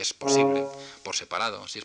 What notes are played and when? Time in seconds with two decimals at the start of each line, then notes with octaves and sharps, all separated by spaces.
0.24 C#3